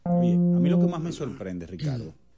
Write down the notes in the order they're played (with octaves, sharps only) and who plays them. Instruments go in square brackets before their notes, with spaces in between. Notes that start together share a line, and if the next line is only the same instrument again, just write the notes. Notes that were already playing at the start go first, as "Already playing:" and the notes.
[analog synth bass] F3